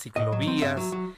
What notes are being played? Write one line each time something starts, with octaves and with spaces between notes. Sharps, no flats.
A2 D#5
F#3
C4
G2 E5
F#3
F#3